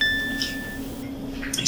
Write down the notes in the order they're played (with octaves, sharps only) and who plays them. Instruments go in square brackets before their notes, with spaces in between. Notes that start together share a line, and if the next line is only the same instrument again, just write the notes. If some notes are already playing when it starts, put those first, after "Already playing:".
[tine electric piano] A6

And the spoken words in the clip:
Y